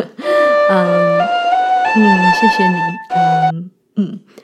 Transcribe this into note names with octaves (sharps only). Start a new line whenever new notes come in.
D5
D5
F5
F#5
A5
F#5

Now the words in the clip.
嗯嗯，谢谢你，嗯嗯